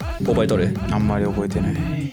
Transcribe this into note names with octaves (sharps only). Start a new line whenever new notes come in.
F2 C#3 G3
F#3
G3
G#2 F#3
G3
F#3
E2 C3 F3
D#3
E3
G#2 F3
F#3
F2 C#3 F3
E3
D#3
D#3
C#3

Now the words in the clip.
覚えとる？あんまり覚えてない。